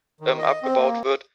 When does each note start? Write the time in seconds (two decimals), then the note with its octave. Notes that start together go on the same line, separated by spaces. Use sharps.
0.21 D#3
0.38 D#5
0.63 C4
0.78 A#3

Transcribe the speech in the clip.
ähm, abgebaut wird.